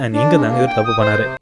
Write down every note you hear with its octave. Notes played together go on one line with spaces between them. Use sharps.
D4
G#3
A#3
G5
D#6
C5
C3